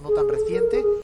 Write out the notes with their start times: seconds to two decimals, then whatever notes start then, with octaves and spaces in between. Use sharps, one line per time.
0.08 G#4
0.29 A4
0.50 A#4
0.71 G#4